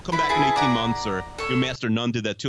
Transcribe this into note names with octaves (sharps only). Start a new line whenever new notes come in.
E4 B4 B5
E4 G#4 A5
D5 F#5 A#5
A4 C#5